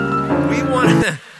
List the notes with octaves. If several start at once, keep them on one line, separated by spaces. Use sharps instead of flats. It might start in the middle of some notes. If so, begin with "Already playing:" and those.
Already playing: C#2 C#3 G3 A#3 E6 F6
E6
F2 D3 F3 C#4
C#3 E3 A3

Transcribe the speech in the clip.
we want to